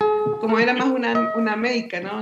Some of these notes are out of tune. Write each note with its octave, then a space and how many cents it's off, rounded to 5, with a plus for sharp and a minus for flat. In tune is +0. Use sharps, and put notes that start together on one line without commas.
G#4 +35
A#4 -30
D#5 +40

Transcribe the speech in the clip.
como era más una, una médica, ¿no?